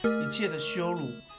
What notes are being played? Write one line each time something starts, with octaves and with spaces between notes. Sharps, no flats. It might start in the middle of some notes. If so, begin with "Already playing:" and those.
A3 A#4 F6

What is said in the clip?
一切的羞辱、